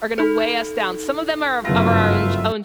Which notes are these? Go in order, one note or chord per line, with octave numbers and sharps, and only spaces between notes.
D#4 A4
F#1 G2 F#3 A3 B3 F4 E5 A#6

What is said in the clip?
are going to weigh us down. Some of them are of our own, own